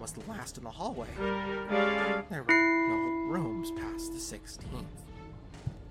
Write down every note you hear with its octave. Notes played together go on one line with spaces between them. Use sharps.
G3 A#4
G3 G#3 C#4 A4 D5 F5
E4 C7